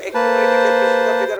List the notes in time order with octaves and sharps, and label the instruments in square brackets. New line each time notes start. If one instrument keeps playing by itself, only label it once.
[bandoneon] A#3 B4 A5 [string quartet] C5